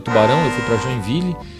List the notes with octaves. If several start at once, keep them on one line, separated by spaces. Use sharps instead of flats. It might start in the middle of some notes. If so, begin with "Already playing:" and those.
D3 B3 A#4 C5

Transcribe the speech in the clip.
Tubarão, eu fui para Joinville.